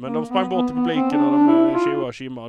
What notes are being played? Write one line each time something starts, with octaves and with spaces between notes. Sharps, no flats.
A#3
B3
B3
B3
C4
D4
D4
E4
F4